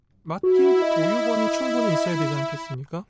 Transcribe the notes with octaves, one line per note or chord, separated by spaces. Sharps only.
E4 F#4
D#5